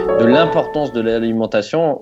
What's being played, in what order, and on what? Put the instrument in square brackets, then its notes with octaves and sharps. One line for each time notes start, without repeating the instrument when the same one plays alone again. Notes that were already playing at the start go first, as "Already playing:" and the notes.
Already playing: [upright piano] F#3 F#4 [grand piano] G#4 A4
[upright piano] C#5
[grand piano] D5
[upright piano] A4 [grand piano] A5
[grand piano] A5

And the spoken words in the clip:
de l'importance de l'alimentation.